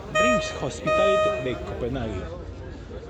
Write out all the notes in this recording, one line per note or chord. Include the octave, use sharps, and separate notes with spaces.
D#5
D#5